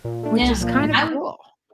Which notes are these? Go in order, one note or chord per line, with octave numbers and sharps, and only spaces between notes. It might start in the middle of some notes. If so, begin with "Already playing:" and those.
A#2
A3 D4
C2
A#2 F3 A#3
A2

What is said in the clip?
which Yeah, is kind of I cool